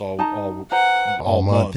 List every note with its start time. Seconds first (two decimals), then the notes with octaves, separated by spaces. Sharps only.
0.19 D#4 A5 A#5
0.72 B4 C5 F#5 A#5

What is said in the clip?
all all all, All month, month.